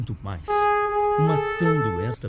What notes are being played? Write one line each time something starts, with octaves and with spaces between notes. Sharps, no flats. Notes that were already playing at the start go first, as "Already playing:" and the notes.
G#4
G#4
A4
A4